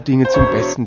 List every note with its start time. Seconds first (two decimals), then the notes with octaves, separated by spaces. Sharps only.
0.25 C5
0.34 E1 C#5